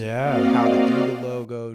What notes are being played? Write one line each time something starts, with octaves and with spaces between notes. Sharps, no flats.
A#3 C4 F#4 D5 D#5 F5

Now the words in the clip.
yeah. How to do the logo?